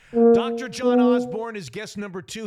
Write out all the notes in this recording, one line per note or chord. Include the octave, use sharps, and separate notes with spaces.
A#3
B3